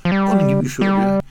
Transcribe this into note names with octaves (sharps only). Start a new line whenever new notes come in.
F3
G3
G3